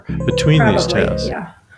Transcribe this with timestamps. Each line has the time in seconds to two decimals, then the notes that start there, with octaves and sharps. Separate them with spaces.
0.09 C2 C3 E3 G#3
0.20 C5
0.31 B4
0.42 C5
0.53 C2 C3 E3 G#3 C5
0.76 D#5
0.98 C2 C3 E3 G#3 C#5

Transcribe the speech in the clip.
probably, between probably, these tasks. Yeah.